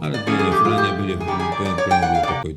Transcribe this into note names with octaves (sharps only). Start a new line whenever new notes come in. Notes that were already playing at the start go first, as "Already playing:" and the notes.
Already playing: A#2
D5
D3 F3 A3 C#4 G#4
G#4
G4
F4
G4
G#4
F#2 D3 G3 G4
G#4
D5
D5
C#5
G5
F#5
F5
D5
C3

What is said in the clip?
Ale nie, v plene bude, v plene bude pokoj.